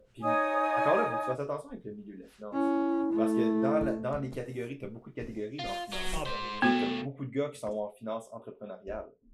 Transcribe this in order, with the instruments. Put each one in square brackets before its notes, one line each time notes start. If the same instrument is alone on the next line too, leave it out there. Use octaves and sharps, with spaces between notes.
[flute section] D#4 C#5 G#5 D#6
[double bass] C#4 [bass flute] E4
[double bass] A3
[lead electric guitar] F4
F#3
G#3 C5
[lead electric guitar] C2 A3 [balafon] B3 F#4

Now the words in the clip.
Puis euh, encore là, faut que tu fasses attention avec le milieu de la finance. Parce que dans, la- dans les catégories, t'as beaucoup de catégories dans la finance. Ah ben oui. ben- Puis t'as beaucoup de gars qui sont en finance entrepreneuriale.